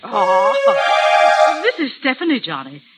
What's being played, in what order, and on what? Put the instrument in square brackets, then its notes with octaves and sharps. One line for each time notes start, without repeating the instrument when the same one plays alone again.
[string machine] C#5
D#5 F5 G5 G#5 D6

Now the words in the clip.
Oh, this is Stephanie, Johnny.